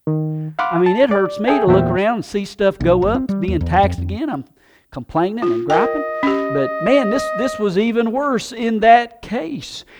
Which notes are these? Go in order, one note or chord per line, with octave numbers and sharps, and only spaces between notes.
D#3
F5 F#5 B5 C6 D6 F6
A5
D5
G#4 A4 E5 G5 G#5
E2 A#2 F#4 C5 E5 G5
B1
F#1
C4
G3
D#2
E2
F2
F2
F4
A#4 D#5 G5
C#4 G4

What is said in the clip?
I mean, it hurts me to look around and see stuff go up, being taxed again. I'm complaining and griping. But man, this, this was even worse in that case.